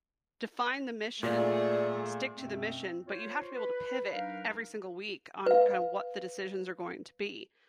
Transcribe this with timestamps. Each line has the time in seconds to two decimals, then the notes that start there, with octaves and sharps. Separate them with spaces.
1.23 A#2 A3 G#4 D5
2.36 F#2 B2 A3 B3 C4
3.07 F4 C5 C#5
3.56 B4
4.12 F#3 D4 D#4 A#4 B4 F5
5.46 B4 F5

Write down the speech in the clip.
define the mission, stick to the mission, but you have to be able to pivot every single week on kind of what the decisions are going to be.